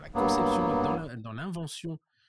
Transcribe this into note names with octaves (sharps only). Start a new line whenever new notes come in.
G2 F#3 A#3 B3